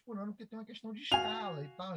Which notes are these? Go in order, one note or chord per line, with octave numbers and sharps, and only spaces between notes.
F#4 F5 G#5 F7